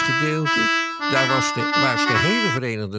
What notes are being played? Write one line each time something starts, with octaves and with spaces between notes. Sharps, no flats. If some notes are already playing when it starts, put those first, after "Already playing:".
Already playing: E4
E4
D4
E4
D4
D4
D4
D4
F#4
E4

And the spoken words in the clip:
gedeelte. Daar was de, was de hele Verenigde